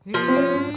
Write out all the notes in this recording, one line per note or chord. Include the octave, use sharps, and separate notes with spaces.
F3
C4
C#4